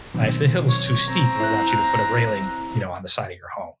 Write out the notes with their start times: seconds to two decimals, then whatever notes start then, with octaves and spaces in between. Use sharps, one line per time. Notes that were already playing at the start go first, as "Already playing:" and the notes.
0.14 B2 D#3 F#3 C4
0.69 C#5
1.08 C4 A#5
1.40 E4 F#6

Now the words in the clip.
Uh, if the hill is too steep, they'll want you to put a railing, you know, on the side of your home.